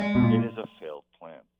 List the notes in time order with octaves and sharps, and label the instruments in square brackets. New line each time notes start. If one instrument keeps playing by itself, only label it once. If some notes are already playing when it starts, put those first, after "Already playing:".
Already playing: [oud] G#3
[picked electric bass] B2
A#2